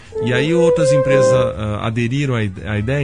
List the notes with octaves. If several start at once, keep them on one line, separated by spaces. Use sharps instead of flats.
G2 D#3 A3 C4 A4
B4
C5
F#2 D#3 G3 C4 C5